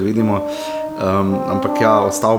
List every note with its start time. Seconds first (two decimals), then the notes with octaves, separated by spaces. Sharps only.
0.17 D4
0.54 D#4
1.29 C4
1.66 D4